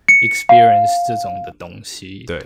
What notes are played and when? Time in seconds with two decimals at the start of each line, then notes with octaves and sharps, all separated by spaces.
0.09 C#7
0.49 F5